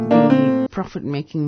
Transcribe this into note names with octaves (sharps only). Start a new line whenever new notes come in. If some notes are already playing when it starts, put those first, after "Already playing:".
Already playing: A#2 A3
A#3 D4
C4